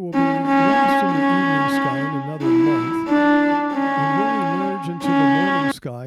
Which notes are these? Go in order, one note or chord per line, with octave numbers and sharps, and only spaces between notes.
C#4
C#4
C#4
E4
D4
C#4
C#4